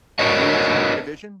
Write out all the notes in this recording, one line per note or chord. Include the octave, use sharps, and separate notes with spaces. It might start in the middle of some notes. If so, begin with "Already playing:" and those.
D4 F#4 A#4 B4 C#5 D#5